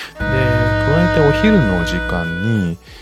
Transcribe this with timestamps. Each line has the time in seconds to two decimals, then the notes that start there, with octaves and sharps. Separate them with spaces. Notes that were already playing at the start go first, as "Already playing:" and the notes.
0.20 A#1 G#2 D#4 B4